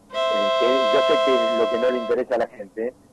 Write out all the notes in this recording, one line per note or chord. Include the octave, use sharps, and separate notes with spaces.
C5 E5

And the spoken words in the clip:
eh, que yo sé que es lo que no le interesa a la gente,